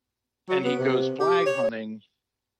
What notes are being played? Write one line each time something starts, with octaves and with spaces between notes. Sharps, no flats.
F#3
B3
C3
G4
C#5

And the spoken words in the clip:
and he goes flag hunting